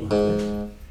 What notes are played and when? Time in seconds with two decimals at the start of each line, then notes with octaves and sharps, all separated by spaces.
0.11 G#2